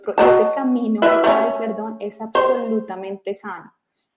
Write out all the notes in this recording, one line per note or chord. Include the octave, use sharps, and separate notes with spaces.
F#3 D#5 A5
E4 B4 E5
A3 C#4
C5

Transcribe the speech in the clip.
y ese camino al perdón es absolutamente sano.